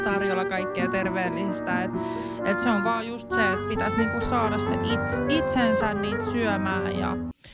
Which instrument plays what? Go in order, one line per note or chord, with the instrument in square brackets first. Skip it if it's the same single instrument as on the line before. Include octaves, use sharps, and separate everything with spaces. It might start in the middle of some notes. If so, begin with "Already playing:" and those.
Already playing: [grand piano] A#2 D4 [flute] G4
[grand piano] F#3
A#3
[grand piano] D4 [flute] F#4
[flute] G4
[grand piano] A#2 [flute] F#4
[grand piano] F#3 [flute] E4
[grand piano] A#3 [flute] E4
[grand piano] D4 [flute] D#4
[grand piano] A#2
[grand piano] F#3 [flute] E4
[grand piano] A#3
[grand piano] D4 [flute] F4
[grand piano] A#2
F#3
A#3
[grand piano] G1 [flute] F#4
[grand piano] G1 [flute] G#4
[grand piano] F2 [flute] A4
[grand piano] D3 [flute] A#4
[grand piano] G1 [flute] A4
[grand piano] G1 [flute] G#4
[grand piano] F2 [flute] A4
[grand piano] D3 [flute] A#4
[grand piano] G1 [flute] B4
[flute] C#5
[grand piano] G1 [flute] C5
[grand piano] F2 [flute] C5
[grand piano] D3 [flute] G#4
[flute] G4
[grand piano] G1 [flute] G#4
[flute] A#4
A4
[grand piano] G1 [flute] G#4
[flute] E4
[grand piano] F2 [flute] D#4
[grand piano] D3 [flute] G4
[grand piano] E2 [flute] G#4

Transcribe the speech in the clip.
tarjolla kaikkea terveellistä. Että, että se on vaan just se, että pitäisi niinku saada se its, itsensä niitä syömään ja